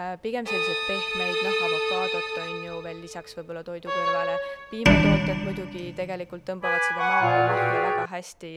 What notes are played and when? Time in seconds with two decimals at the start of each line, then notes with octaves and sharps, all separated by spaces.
0.46 A4 D#6
3.87 C#5
4.86 D4
6.63 B4 G#5 B5 D6
6.98 F#5 G#5 C#6
7.21 A#2 F4
7.48 F#4 G#4 B4 C#5 D5 G5